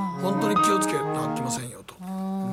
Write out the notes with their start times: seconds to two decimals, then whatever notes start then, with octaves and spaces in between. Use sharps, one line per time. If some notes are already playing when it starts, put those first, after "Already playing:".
Already playing: B5
0.10 C#3
0.33 D#4
0.56 D#4 D#6
0.78 G#4
1.01 D#3
1.24 A#3